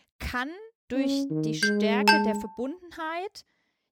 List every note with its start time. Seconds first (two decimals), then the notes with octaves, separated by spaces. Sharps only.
0.94 C#4
1.30 D#3
1.63 G#3 G6
2.08 A5 G6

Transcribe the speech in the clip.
kann durch die Stärke der Verbundenheit